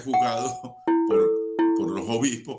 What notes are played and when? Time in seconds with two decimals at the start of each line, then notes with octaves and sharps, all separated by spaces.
0.14 F#5
0.88 E4
1.11 A4
1.59 E4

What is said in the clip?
juzgado por, por los obispos,